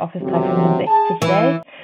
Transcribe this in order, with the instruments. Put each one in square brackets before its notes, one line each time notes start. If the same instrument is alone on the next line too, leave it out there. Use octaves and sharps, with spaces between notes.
[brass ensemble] G1 C3 F#3
G#4 A5
[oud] E3 [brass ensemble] E4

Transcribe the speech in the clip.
Office 365 Welt